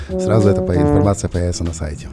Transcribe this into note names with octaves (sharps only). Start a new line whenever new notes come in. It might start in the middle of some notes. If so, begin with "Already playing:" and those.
F#3
D3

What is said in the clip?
сразу эта информация появится на сайте.